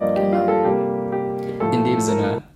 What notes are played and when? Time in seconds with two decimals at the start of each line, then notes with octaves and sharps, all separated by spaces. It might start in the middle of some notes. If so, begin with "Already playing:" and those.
Already playing: G2 F3 A#3 D5 D#5
0.16 G4
0.33 F4
0.48 A4
0.64 C3 G3 A#3 G4
1.12 G4
1.60 A2 F3 A3 A4
2.08 A#4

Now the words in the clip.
Genau. In dem Sinne.